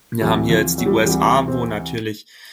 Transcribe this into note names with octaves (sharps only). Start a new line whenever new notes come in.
D2 C3 E3 F#3
F3
F#3
G3
F#3
D2 C3 E3 G3
C4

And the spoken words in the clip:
Wir haben hier jetzt die USA, wo natürlich